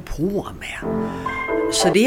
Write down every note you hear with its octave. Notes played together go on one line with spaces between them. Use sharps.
F1 A3
C6 G6 C7
D#4 E4 A4 B4
G4 A4 B4 C#5 E5 G5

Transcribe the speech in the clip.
på med? Så det